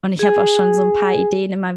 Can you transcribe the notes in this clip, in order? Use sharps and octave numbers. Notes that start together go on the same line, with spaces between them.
G#4 G#5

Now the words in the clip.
und ich habe auch schon so ein paar Ideen immer